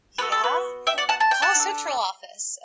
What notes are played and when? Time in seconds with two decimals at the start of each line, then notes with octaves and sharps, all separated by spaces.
0.18 B3 F#4 A4 B4
0.32 A4
0.44 B4
0.87 E5 G5
0.98 D5 F#5
1.09 F#5 A5
1.20 A5
1.31 G5
1.42 F#5 A5
1.55 D4 A4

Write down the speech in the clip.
Yeah. Call central office.